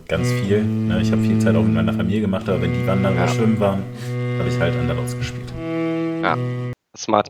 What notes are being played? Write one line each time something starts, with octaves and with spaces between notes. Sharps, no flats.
B2
A2
B2
B2
E3
B2